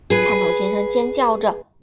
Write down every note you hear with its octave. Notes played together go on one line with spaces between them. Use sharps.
G#4 B4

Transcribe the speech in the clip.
颤抖先生尖叫着。